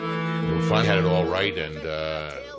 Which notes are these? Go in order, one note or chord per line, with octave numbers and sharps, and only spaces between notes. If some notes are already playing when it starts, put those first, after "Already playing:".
Already playing: E3 A3
A#3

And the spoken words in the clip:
we finally had it all right, and uh,